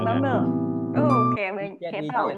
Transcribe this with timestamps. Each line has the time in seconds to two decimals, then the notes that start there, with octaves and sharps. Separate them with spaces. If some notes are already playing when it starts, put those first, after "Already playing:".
Already playing: A2 F#3 A3 D6
0.32 C3 E3 G3 B3
0.94 B2 A3
1.10 D6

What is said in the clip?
Bumble oh kayak banyak kayak di tahu chat.